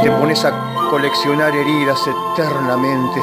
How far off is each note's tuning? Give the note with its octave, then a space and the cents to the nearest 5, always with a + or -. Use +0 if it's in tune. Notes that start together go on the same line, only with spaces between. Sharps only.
A3 +40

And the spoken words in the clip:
te pones a coleccionar heridas eternamente